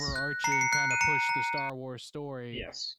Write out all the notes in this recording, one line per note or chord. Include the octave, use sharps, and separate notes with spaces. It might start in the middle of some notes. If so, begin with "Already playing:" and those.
Already playing: A#6
F#6
A#5 C7
C#7
C7
F#6 C7
D#7
A#5 C#7
A#5